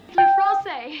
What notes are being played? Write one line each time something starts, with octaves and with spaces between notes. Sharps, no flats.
G5